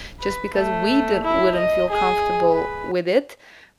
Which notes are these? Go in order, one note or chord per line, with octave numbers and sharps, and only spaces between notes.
B4
A3
E4
D#5
G#4
B4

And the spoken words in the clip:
just because we wouldn't feel comfortable with it.